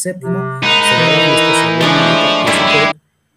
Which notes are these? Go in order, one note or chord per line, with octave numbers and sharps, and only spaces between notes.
C3
G#2 D#4 A#4 F#5 B5
E3
F3 G#3 A3 D4 B5 C#6 D6
F#2 G3 E4 D5 E5
G#3